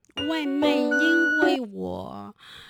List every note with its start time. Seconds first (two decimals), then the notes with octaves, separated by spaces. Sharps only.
0.17 B4 F7
0.43 F#4
0.62 B3 D4
0.90 F#6
1.42 D#4 F4 F#4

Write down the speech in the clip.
外卖，因为我